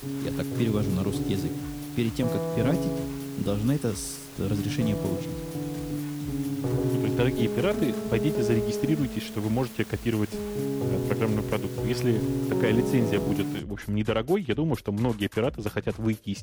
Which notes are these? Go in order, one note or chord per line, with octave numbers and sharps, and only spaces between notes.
C#3
C#3
B2
C#3
D3
E3
C#3
D3
D3
E3
E3
D3
D3
C#3
B2
C#3
B2
C#3
G#3
A3
G#3
G#3
A3
G#3
C#3
B2
B2
C#3
F#3
G#3
E3
D3